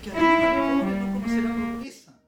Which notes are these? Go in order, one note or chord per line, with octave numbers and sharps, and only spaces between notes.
E4
C#4
G3
A#3